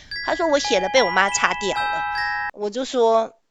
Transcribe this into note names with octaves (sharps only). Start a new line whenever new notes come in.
G#6 B6
G#5 G7
B5 B6
E7 G7
G#5 E6 G6 E7
G#6 A#6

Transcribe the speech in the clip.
他说我写了被我妈擦掉了，我就说